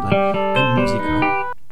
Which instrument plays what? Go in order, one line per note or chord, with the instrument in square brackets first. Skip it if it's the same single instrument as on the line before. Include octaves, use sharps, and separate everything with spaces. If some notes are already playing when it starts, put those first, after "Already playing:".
Already playing: [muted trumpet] G4
[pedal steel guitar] G3
[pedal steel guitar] G3 [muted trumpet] A4
[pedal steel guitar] C5
[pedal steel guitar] G3 [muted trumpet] B4
[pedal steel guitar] D#4
G4